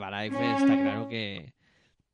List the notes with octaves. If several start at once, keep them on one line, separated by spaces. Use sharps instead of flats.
C#4